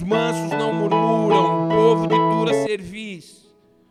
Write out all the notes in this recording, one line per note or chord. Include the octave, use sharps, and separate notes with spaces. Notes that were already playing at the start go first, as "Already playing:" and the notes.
E3 B4 E5 A5
D3 B4 E5 A5
E3
E3 A4 E5 G#5 B5
A4 E5 G#5 B5
A4 E5 B5
E3 A4 E5 B5
C#3 A4 E5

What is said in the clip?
mansos não murmuram, o povo de dura serviço.